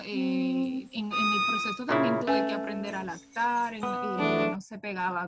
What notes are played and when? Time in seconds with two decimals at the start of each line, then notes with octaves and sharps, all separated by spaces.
0.13 C4
1.13 D#6
1.89 A#2 C#3 E4
2.27 A3 C#4 B4 G#5
3.83 B3
4.19 E2 A3 D4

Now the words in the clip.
Eh, en, el proceso también tuve que aprender a lactar, el bebé no se pegaba